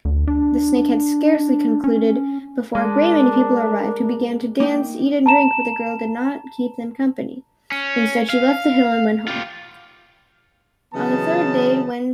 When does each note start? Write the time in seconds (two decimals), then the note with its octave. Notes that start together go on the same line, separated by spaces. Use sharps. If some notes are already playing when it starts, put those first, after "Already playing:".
0.05 D2
0.27 D4
1.84 C#4
2.75 G#3 D4 A#4
4.60 A#3 D#4 G5
5.26 A5 A#5 E7
7.72 C#4
8.30 F5
9.28 F4 G4
10.94 C#3 E3 F#3 B3 D#5 A5